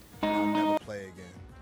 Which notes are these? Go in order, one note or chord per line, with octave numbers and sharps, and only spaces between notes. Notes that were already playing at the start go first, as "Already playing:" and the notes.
G#2 D#4
D#4